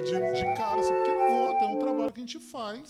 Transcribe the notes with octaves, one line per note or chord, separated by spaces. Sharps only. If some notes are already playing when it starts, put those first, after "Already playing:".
Already playing: F#4 B4
F#5
E5
F#5
G5
A5
F#4 A4 C5
G5
D4 A4 C5